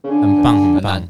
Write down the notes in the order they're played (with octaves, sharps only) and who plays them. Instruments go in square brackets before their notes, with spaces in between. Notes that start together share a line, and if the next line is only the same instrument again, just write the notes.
[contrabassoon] C#3
[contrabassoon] D3 [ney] G#5